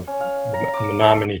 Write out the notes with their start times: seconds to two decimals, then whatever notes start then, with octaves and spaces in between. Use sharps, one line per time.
0.08 C#4
0.21 F5
0.54 A#5
0.74 D6
1.03 A4